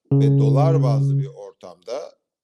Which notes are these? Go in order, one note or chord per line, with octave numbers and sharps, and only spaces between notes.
C#3